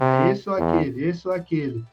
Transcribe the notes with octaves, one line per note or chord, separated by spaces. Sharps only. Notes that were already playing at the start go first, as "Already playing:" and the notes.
Already playing: C3
E2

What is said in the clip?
né? Esse ou aquele, esse ou aquele.